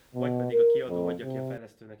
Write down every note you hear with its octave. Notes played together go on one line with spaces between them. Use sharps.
B2
A#4
F2
C3